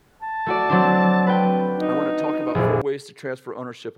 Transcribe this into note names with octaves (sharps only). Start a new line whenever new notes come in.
A5
A3 F#4 D5
F#3 C4 D4
B4 G5
D#4
F1 A#1 G#4